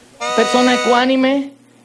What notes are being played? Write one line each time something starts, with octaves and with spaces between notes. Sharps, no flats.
B3 D#5 F#5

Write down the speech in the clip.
persona ecuánime.